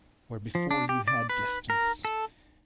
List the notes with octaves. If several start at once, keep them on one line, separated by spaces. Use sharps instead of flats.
F3
D4
G4
D5
B4
A#4
A4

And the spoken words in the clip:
where before you had distance.